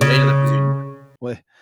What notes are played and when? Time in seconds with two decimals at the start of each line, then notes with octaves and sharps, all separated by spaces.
0.01 C#3